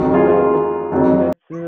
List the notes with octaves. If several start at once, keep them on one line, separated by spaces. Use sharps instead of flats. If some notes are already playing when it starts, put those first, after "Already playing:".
Already playing: F2 D#3 F#3
F4 G#4
F2 D#3 F#3